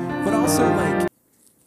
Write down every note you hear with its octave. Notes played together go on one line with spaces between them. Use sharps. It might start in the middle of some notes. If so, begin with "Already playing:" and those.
Already playing: C3 F3
D4
G2 D4
D#3 D#4
G4
F3 F4
G3 G4